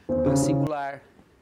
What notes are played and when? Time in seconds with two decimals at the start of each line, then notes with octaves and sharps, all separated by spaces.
0.09 E2 C5
0.26 C#3
0.42 C#3